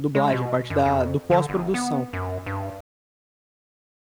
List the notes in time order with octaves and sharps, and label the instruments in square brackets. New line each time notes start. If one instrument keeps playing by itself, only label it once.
[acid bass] G#3
B2
F#2
F2
D3
G1
B3
F#2
G2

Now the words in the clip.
dublagem, a parte da, do pós-produção.